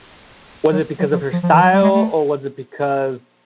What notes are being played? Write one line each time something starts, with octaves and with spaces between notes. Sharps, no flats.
F#3
F#3
F3
F3
F3
E3
F#3
G3
G#3
A3